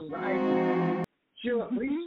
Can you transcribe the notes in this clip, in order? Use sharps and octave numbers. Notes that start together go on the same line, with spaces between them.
F3 G#3 C4 D#4 F#4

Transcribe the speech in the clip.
as I do. Sheila, please mm-hmm.